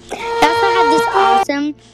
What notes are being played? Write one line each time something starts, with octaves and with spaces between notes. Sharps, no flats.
A#4
G4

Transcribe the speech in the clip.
He also had this awesome